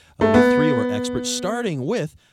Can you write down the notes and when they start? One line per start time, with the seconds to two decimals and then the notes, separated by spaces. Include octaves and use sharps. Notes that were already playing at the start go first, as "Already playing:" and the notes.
0.21 A3
0.34 B3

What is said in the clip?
uh, with three of our experts, starting with